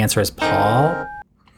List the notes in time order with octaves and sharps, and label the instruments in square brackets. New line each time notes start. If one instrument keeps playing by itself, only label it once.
[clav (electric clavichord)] D3 D#4 [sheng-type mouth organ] C4 A#4 [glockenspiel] G#5 G6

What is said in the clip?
answer is paul